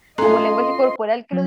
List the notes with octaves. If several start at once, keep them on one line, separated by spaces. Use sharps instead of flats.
C#4 F4 A4 D#5 A#5 C6